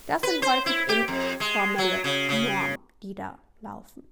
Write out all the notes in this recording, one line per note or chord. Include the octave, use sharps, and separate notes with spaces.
B4
C5
E4
G4
F2
G#3
F#3
C#3
C#3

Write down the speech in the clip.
Das sind häufig informelle Normen, die da laufen.